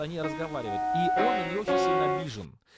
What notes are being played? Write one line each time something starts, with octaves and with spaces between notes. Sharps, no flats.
D#4
F#5
F#3 C4 D#4
F3 C#4 F#4